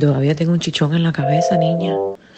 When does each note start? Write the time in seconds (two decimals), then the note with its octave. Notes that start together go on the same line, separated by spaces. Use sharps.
1.22 A4 B4 C5 E5 F5
1.78 G2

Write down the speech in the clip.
todavía tengo un chichón en la cabeza, niña?